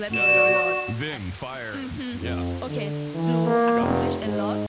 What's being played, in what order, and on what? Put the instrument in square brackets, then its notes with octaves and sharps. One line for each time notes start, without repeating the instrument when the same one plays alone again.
[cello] F#4 [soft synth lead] D5 [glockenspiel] E7
[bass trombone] F2
D3
E3
A#3
F1
G#2